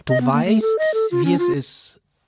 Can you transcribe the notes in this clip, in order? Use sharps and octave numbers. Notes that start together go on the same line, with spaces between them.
D#5
B3
A#3
A3
A4
D#5
A4
F4
C#4
F4